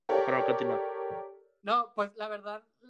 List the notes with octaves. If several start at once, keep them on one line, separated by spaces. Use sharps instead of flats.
G4 A4 A#4 C#5 D5